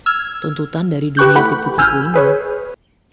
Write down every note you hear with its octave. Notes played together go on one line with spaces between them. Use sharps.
E6 F6 G#6
G4 B4 G5 C#6 F#6 G6
E3 A3 F#5 B5
A1 G#5 E6 F6 G6
G#4 B4 C#5